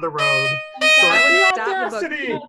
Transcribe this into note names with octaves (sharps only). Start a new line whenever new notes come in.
D#5
D#5
E5